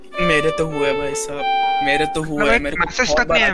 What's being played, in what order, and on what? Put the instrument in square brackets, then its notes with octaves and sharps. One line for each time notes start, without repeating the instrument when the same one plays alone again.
[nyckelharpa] D5
A4
G5